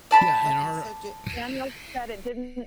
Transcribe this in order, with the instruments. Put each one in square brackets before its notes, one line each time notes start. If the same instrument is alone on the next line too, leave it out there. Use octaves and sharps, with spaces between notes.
[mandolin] D5 A5 B5